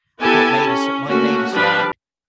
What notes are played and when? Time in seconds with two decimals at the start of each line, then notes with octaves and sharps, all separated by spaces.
0.20 B3 E4 G4 A4 G#5 A5
0.63 C#4
1.08 A3 A#3 C#4 F#4
1.53 F3 G3 D4 B4 F5